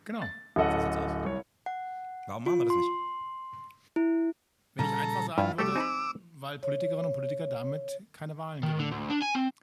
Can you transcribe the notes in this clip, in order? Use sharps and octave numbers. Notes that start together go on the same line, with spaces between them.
A6
D1 C#4 A4 D#5 F#5
C2 C#5
F#5
F4
C6
E4
A#2 C#3 G3 A4 A#5
G2 E4 F4 G#5
C2 G3 A3 G4 A4 D6 E6
C4 D#4 G#5 A5 B5
C#5
D#3
D3
D2
D4
G#5
C4